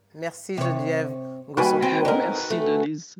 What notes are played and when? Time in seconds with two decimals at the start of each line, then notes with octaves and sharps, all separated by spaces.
0.58 C3 C#5
1.57 D#2 G3 F#4 B4 G#5
1.82 C4
2.05 D#4 A#4
2.50 A3